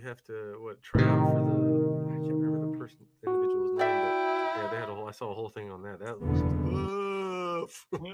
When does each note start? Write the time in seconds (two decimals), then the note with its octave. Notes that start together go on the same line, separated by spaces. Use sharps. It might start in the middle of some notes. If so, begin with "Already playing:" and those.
0.95 A2 C3 D#3
3.27 F#4
3.79 E4 D5 E5 G5
6.22 F#1 E2 B2 D3 B3